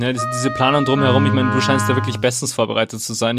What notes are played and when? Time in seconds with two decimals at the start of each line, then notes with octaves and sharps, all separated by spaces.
0.18 D#5
0.97 G#2 G#3
1.39 G#3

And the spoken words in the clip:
Ne? Diese Planung drumherum, ich meine, du scheinst da wirklich bestens vorbereitet zu sein.